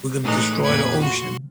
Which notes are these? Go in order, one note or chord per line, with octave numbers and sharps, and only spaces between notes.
A2 E3 G#3 D#4 F#6
F2 A#2 B4 G#6
F#4 C6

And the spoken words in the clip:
We're going to destroy the ocean.